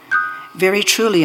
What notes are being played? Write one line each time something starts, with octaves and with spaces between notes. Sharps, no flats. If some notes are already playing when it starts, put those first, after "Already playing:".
D#6 F#6 G6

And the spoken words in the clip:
Very truly,